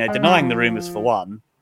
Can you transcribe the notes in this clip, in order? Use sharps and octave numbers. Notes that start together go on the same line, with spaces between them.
G#3
G3
F3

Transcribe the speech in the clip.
know, denying the rumors for one,